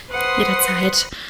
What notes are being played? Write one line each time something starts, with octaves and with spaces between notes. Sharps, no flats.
B4 C5 F#5 C6 D#6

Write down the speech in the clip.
Jederzeit.